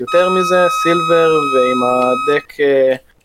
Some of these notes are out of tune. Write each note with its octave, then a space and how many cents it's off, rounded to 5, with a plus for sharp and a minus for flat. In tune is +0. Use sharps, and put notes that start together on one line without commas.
D#6 +35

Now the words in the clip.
יותר מזה, silver, ועם ה deck אה,